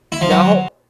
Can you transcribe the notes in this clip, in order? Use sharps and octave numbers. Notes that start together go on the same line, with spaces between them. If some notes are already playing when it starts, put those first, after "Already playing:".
E4
F3
F#3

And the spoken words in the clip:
然后